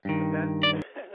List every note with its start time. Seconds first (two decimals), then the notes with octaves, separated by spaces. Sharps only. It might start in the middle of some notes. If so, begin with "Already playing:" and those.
0.05 G2 D#3
0.63 D5